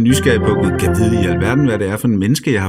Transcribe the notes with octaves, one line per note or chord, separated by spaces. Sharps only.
F2 G3 G4
F3
C3
F2 F4
G4
F2 F3 F4
F3
C3
F2